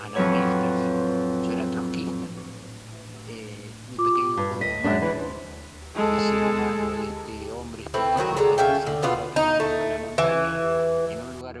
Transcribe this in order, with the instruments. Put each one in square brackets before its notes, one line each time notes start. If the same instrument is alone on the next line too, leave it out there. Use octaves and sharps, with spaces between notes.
[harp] F2 F3 F#3 B4 C#5
[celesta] F4 D6
[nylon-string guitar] G2
[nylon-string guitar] D#5 [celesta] B6
[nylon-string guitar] F#2 G#3 D4
E3
[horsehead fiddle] G#3 A4
[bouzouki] A3 C4 E4 B4
D#3 F#3 F#4 A#4
D3 G#3 A4 A#5
C#4 F4 E5 G5
D3
B2 B3 F4 D5
D#4
A3
E3